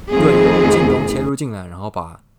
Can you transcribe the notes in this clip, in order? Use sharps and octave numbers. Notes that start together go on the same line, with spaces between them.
F2 D#3 A3 C4 G#4